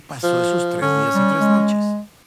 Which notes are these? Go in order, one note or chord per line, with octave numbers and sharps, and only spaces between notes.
F3
D3 C#4
G3
G#3